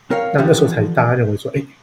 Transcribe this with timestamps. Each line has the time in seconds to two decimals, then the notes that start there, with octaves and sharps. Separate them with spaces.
0.10 C4 A#4 C#5 F5
0.38 D3 E3 F3 G4